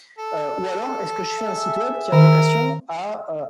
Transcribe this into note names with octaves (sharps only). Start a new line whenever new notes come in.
A4
G#4 E5
D#3 A#4